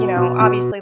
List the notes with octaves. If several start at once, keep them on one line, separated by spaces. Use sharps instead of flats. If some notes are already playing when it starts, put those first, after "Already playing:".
Already playing: B2
B2
B2